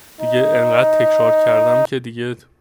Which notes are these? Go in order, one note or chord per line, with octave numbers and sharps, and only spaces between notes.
D#4